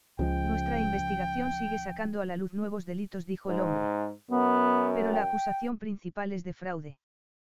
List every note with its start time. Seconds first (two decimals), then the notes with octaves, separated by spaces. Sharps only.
0.19 C#2 C#3 F3 G#3 G5
3.48 G#2
4.31 F#2 B3
5.14 G5